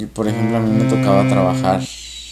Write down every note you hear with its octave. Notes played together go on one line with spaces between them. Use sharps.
A#2
C3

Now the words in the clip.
por ejemplo, a mí me tocaba trabajar